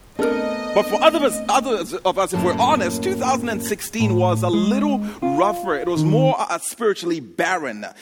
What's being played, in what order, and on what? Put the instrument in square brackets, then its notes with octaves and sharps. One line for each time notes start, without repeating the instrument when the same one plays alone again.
[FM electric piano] A3 C4 D4 [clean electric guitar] B3 [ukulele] A4 A#4 [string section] D#5
[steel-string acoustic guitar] F#2 A2 F#3 A#3 A5
[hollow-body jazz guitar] A2
G#3
F4
D#3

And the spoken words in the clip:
But for others, others of us, if we're honest, 2016 was a little rougher. It was more uh, spiritually barren.